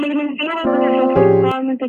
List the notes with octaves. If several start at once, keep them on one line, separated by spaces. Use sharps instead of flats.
A#3 C4 F4 D5
A2 F3 C#4 G4 G#4 C#5